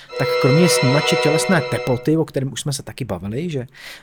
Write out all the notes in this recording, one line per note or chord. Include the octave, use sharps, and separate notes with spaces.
F#4 A#4 B4 D#5 E6 C7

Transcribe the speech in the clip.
tak kromě snímače tělesné teploty, o kterém už jsme se taky bavili, že